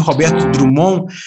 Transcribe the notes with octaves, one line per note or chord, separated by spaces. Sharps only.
D2 C3 F3